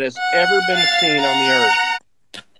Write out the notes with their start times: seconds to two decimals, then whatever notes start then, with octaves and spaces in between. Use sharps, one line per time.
0.18 F#5
0.75 F5 A6
1.19 F#5 A#5